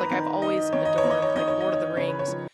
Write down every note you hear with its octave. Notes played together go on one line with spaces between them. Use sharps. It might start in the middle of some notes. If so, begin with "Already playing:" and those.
Already playing: D#3 A#3 B4 A#5
D#3
D#4 D#5
D#3 C#5
D#5
C#5
A#3
D#5
C#5
D#3 D#5
C#5
D#5
D#4
C#5
C#3 C#5
B4
C#5
F3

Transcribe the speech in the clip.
Like I've always adored like Lord of the Rings.